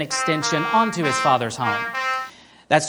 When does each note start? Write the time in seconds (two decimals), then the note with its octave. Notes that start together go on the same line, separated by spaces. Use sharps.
0.11 C4
0.42 A#3
1.03 C4
1.63 A#3
1.94 C4